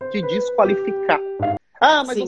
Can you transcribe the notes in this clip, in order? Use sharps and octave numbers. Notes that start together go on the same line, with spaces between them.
C5
B4
G4
G#2 F5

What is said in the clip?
te desqualificar. Ah, mas Sim.